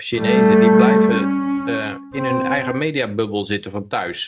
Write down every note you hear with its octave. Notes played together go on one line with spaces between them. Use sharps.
G3 A3
C#4
C4